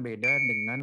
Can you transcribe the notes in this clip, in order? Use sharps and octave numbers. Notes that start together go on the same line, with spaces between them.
C#7 D7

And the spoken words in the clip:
beda dengan